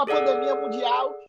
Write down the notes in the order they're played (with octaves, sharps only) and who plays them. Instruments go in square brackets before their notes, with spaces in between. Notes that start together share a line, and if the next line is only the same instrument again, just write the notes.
[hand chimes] G#4 A4 D5 F#5 E6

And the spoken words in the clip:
a pandemia mundial,